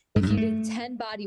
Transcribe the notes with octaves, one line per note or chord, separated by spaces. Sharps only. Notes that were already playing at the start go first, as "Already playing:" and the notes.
G#2
F#2
G#2
A3